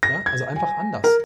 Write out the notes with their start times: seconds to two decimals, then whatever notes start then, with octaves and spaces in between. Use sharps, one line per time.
0.03 A#6
0.26 G#6
0.56 G#5
1.04 A#4